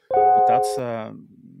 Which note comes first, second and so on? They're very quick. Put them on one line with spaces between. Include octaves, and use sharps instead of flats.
C5 F#5 G#4